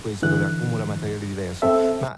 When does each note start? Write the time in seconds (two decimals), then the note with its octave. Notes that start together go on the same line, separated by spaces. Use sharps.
0.22 D3 E3 F#6
1.62 C4 A4 E5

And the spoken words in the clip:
questo dove accumula materiale diverso, ma